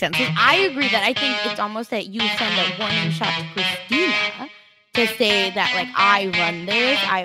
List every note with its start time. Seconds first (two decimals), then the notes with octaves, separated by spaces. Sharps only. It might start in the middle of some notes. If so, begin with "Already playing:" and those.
0.14 D#3
0.49 C#3
0.83 G3
1.17 G#3
2.20 G#3
2.48 F3
2.56 F#3
2.90 E3
3.24 E3
3.59 F#3
3.93 G#3
4.96 A3
5.31 A#3
5.66 B3
6.00 A#3
6.35 G#3
6.72 A#3
6.79 A3
6.87 G#3
6.95 G3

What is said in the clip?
sense. Because I agree that I think it's almost that you send a warning shot to Christina to say that like I run this, I